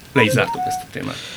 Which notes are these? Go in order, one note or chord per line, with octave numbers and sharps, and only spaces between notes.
B5
C5
B4
A#5
F#5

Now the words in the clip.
Le is zártuk ezt a témát.